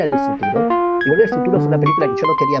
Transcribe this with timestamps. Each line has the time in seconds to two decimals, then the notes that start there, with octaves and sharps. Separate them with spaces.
0.12 C#4
0.43 G5
0.56 A#3
0.70 F4
1.01 G#6
1.32 B3
1.55 D3
1.86 C#6
2.01 G4
2.24 C6
2.38 C6